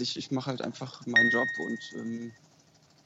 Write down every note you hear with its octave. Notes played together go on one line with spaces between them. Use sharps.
A#6